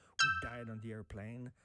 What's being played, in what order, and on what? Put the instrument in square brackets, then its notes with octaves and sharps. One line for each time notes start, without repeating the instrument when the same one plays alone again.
[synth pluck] E6 G6